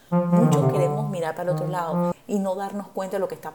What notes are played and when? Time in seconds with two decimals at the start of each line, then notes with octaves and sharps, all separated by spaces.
0.12 F3
0.32 F3
0.41 D#3
0.51 D3
0.62 C3
0.71 D3
1.49 D#3
1.88 F3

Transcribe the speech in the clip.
Muchos queremos mirar para el otro lado y no darnos cuenta de lo que está